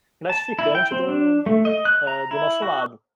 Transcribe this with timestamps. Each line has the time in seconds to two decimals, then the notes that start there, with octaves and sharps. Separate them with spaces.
0.29 A5
0.59 E4
0.75 G5
0.92 C4
1.09 D4
1.46 A3
1.65 D#5
1.85 F#6
2.07 A#5
2.31 E4
2.62 F#4